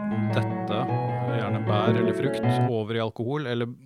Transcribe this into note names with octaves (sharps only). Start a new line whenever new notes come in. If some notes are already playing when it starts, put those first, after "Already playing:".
Already playing: G#3
A2
F#3
F#3
F#3
B2 G#5
B2
C#4
A2
F#3
A3
A3
C#4
B2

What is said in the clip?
dette, gjerne bær eller frukt, over i alkohol, eller